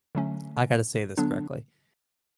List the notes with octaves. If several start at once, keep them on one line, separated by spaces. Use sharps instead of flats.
D3 F#3 A3 C#4
D3 F#3 B3 D4